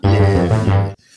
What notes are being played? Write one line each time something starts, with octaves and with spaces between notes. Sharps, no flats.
G2
G2
F2
A2
G2